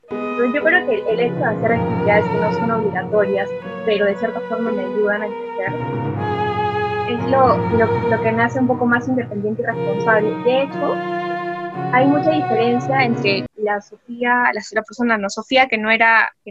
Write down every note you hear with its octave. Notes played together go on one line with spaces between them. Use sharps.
G#3 B3 D#5
G#3 B3 B4
F3 G#3
C#3 F3
B2 D#3
A#2 C#3
F#2 A#4
F2 G#2
F#2
F2 G#2
D#3 F#3
C#3 F3
C#3 F3
D#3 F#3
F#3 A#3
B4
F#3 A#3 C#5
B4
G#3 B3
A#4
B2 D#3
A#2 C#3
G#2 B2
G#2 B2
F#2 A#2 G#4
F#2 A#2 A#4
F2 G#2
F2 G#2
G#2 B2
B2 D#3
C#3 F3 A#4
F3 G#3
D#3 F#3 D#4
D#3 F#3 F4
C#3 F3 F#4
B2 D#3
A#2 C#3
A#2 C#3
G#3 B3
A#3 C#4
B3 D#4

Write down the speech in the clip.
Entonces yo creo que el hecho de hacer actividades que no son obligatorias, pero de cierta forma me ayudan a crecer, es lo, lo, lo que me hace un poco más independiente y responsable. De hecho, hay mucha diferencia entre la Sofía, la, la, persona no Sofía que no era que